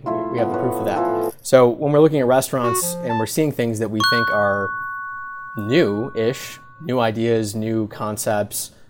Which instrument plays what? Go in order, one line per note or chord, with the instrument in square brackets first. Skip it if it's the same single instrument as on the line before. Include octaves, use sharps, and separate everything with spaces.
[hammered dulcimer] A3 E4 F4
F3 B3
A2 B4 C#5
E3 F3 F4 A4
[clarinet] F#4
F3
A5
[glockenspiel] C#6 F#6